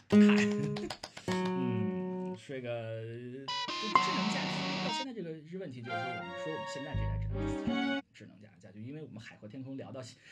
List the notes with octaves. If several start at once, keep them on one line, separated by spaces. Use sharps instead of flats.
G#3
F#3
A#4 B5
D#4 F4
D#2 F#3 C6
D#4
F3 F5 G5
C#5 A#5
G#1
G3 C#4 D#4
A#3 C#4 F#5